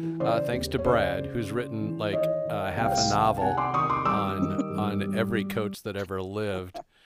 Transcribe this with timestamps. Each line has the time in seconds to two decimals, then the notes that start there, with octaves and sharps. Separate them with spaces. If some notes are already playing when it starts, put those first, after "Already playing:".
Already playing: E3
0.20 C#3 C5 D5
0.53 D#2
0.78 C#5
0.85 C#3 C5 D5
1.17 C#3
1.49 C#3
1.81 E3
2.13 D#3 C#5 D#5
2.45 D#3
2.77 C2 F5 G5
3.10 D#3
3.37 A5
3.41 C3 F#5 G#5
3.57 C6 D6
3.74 D#3 C#6 D#6
3.89 C6 D6
4.05 G3 D6 E6
4.38 D#3
4.70 G2
5.02 G3
5.34 G3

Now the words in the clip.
uh, thanks to Brad, who's written like uh, half a novel on on every coach that ever lived.